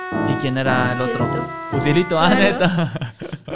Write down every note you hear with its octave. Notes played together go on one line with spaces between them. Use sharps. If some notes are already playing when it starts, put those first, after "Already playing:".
Already playing: F#4
A1 G#2 E3 A3 D4
A1 G#2 E3 A3 D4 F#4
D2 C#3 E3 E4
E4
D2 C#3 E3 D4
A2 G#3 B3 E4